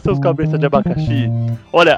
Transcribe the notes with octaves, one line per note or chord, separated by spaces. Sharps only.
D#3
C#3
D#3
G#3
F3
D#3
A#2